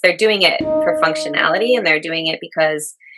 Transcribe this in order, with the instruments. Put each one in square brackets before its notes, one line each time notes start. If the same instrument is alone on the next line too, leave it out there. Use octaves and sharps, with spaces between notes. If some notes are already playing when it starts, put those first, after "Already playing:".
[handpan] D#4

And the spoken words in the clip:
They're doing it for functionality and they're doing it because